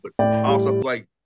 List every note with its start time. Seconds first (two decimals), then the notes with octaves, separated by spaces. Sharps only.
0.19 A2 D5 G5
0.47 G3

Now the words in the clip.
But I also feel like